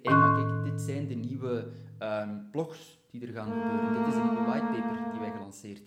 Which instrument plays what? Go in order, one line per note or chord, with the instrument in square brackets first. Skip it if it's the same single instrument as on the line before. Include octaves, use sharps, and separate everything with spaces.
[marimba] A2 D#3 C#4 C6 C#6 F#6
[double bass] A3 A#3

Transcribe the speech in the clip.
hé, maar kijk, dit zijn de nieuwe ehm, blogs die er gaan gebeuren. Dit is een nieuwe whitepaper die wij gelanceerd